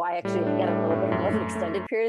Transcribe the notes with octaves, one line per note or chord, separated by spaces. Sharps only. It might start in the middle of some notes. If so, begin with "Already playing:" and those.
A2 G3
D4
G3
G2
F#2
A3
A3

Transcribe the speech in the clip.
i actually get a little bit more of an extended period